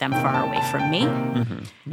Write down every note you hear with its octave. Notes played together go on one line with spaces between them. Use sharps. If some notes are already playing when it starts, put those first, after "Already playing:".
C3 D#3 A#3 G5
A5
A5
G5
C3 D#3 A#3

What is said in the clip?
them far away from me. Mm-hmm.